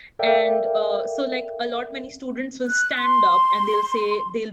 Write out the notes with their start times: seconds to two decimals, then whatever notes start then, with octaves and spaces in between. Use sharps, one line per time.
0.19 A4 A#4 D5 E5 F5 G5
2.68 F#6
2.98 C6